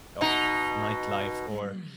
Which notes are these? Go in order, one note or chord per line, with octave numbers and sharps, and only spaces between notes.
B2 D#4